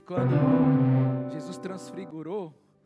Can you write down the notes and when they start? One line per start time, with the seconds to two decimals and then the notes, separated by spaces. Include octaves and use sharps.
0.17 C3 B3
0.31 D3 D4
0.41 C4
0.47 E3
0.52 B3
0.61 D3 C4
0.76 C3